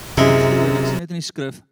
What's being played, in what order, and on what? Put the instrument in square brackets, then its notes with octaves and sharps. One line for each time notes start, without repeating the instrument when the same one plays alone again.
[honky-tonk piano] F#2 [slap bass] C3 [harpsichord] G#3 E4